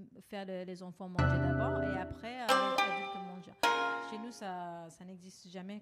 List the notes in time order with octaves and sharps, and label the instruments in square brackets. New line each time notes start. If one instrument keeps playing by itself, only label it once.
[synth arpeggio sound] E2 C3 D4 E5 F#6
[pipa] C4 C5 D5
G4
C#3 A#3 F4 A#4